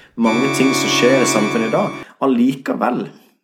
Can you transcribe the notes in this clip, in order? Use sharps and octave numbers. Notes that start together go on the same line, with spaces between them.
C#3 D4 E4 F#4 C#6 D6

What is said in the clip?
mange ting som skjer i samfunnet i dag, allikevel